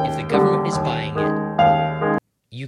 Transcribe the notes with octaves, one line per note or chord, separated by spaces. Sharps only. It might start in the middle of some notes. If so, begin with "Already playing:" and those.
Already playing: D#2 G5
D3 G3 A#3
D#2
D#3 G#3
D#2 F5
D#3 G#3